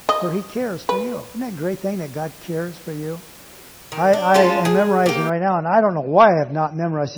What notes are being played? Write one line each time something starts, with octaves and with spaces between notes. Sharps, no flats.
D#5
B4
D#3
D4
G#3 C#4 F4 A5
G#4
A#3 G4